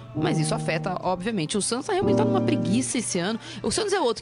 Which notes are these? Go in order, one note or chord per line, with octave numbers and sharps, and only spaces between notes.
D#3 A#3 D#4
A#2 G3 C4 D#4